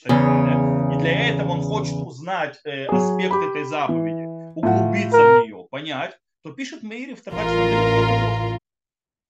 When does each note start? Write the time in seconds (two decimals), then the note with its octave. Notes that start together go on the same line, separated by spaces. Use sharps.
0.09 E2 C#3 C#5
2.89 F#3 G#4
3.31 G4 B5
3.89 E3
4.63 A2 F4 F#5
5.13 A#4
7.33 A1 F4 A#4